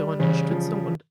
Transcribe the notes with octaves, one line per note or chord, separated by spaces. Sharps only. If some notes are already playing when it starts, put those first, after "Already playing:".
Already playing: G3
C#3 E3
F3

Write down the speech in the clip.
ihre Unterstützung und